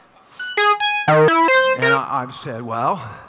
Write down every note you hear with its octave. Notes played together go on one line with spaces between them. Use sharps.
F#6
G#4
G#5
D#3
E4
C5
A#4